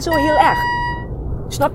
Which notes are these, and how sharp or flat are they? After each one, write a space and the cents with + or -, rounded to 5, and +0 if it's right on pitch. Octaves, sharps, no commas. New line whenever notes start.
B5 -45